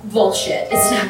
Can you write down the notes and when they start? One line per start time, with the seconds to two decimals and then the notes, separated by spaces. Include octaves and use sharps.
0.16 C5 D#5 E5
0.71 G#4 D#5 E5 G5 C7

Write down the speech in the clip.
bullshit. It's not